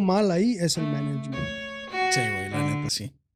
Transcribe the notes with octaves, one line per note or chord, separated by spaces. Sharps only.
A3
C#5
F#4
D3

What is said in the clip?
mal ahí es el management. Sí, güey, la neta, sí.